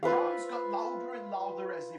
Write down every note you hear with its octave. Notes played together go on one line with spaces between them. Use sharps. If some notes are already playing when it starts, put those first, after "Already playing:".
F4 B4 E5 F5